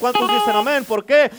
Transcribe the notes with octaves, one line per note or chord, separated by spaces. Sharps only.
G#4
F#4
G#4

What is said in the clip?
¿Cuántos dicen amén? ¿Por qué?